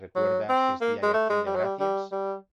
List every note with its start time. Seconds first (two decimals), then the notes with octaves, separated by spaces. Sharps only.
0.16 F#3
0.49 C4
0.81 A#3
1.03 G#3
1.13 A3
1.30 G#3
1.46 G3
1.55 F#3
1.64 G3
1.80 G3
2.11 G3